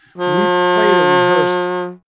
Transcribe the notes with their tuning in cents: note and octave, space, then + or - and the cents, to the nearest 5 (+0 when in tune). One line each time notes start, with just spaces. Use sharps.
F3 +40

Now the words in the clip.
we played or rehearsed